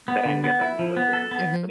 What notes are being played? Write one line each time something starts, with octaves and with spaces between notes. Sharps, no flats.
B3
D3
B3
E4
F3
B3
A4
B3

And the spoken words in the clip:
de rengeteg művet fogunk uh-huh.